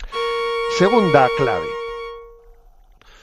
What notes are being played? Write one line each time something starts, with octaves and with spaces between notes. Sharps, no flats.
A#4 C#6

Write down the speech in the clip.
Segunda clave.